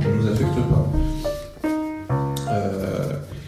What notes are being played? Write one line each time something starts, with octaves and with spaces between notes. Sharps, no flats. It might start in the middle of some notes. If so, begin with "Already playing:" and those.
A#4
F3
D#4
D5
D#4
C#2
F5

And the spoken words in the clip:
ne nous affectent pas. Euh,